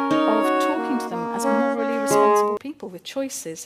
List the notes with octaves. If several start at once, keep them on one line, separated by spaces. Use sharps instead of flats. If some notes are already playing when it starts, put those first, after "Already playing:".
Already playing: C#4 A#4
D#4 C#5
F#4
A#3
A#3
C#4
C#4
G#3 G#4